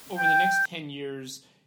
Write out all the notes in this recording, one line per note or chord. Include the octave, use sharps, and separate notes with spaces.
G5